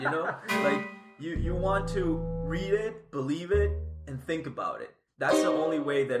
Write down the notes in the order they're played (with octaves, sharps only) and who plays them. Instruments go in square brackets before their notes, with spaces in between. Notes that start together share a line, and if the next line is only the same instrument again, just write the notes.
[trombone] G3 [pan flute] A3 [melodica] B5 C6 D#6
[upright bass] D1 [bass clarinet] E3
[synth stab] D#2
D#4 G4 C5 C#5 D#5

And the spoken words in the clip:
You know, like you you want to read it, believe it, and think about it. That's the only way that